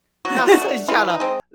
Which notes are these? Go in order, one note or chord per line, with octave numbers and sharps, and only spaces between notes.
F#3 F#4
F4
F#4
A3 D4
E3 F4
D#4
G#3 C4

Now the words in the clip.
那剩下了